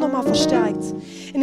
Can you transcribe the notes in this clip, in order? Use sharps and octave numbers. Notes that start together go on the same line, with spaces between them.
C4
C#4
G#2 D#3 F#3 D4
D#4
F4